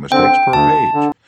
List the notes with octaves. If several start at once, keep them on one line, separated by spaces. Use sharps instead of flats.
D3 C4 G5
D2 A5
D3